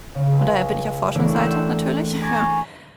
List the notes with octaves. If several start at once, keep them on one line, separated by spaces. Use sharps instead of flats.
C#3
C#2
E3 A3 A#3 C#4 D4 E4
E5 F#5 G5 C6 E6
G#5 A#5 C#6 D6 G#6 A6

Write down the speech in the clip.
Und daher bin ich auf Forschungsseite natürlich. Ja.